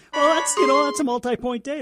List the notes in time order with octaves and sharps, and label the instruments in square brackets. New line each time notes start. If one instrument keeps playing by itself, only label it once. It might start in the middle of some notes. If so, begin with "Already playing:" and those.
[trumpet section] D4 C#5 B5
[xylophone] G#4 [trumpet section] C6